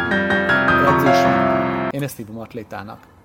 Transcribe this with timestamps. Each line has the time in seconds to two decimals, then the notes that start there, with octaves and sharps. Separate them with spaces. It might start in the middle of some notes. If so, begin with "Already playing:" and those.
Already playing: F2 F6 G#6
0.11 G3 G6 A#6
0.30 G3 G6 A#6
0.49 C3 F6 G#6
0.68 F2 D#6 G6
0.87 F2 A#5 C#6
1.06 C3 C#5 F5
1.25 C2